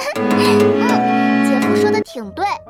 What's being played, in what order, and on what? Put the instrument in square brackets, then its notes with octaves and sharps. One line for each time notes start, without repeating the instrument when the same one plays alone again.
[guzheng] A2 [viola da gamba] G#3 B3
[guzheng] G#2
G#2
A2
[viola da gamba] A3 C#4
[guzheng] B2
[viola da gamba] A3 C#4
[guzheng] G#2